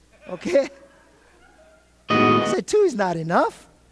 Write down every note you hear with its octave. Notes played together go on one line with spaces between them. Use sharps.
A2 D#3 G#3 B3 F#4 D#5